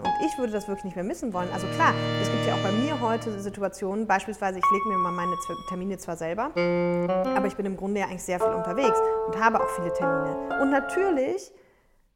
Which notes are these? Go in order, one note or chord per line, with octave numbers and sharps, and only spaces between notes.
G#5
A#2 D#3 D5
C#6
F3
F#3
C4
A3
A4
C5
C#4
F5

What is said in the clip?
Und ich würde das wirklich nicht mehr missen wollen. Also klar, es gibt ja auch bei mir heute Situationen, beispielsweise ich lege mir mal meine Termine zwar selber, aber ich bin im Grunde ja eigentlich sehr viel unterwegs und habe auch viele Termine. Und natürlich